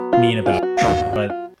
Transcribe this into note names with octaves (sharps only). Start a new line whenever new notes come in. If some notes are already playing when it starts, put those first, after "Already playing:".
Already playing: F#3 B3
F4
F4 G#4
F#4
F#4
F#4
F4